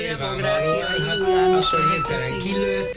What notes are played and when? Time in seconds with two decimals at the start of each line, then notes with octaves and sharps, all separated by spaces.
0.43 D#5
0.84 F#6
1.24 F#4
1.65 E6
2.07 A#4
2.50 B4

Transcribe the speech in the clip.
Nyilvánvalóan, hát akkor hirtelen kilőtt,